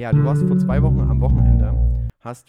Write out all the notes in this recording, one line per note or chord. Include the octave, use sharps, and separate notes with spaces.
D3
F#3
C2
C2
A#1
A#1